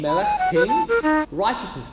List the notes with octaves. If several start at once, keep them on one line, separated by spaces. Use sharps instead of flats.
B5
G#5
F#5
B4
A5
A#4
D#4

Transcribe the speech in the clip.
Melech, king, righteousness,